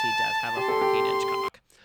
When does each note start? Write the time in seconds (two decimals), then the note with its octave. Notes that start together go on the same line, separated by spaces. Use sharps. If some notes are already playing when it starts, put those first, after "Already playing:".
Already playing: A5
0.56 G4 C6
0.68 A4
0.81 G4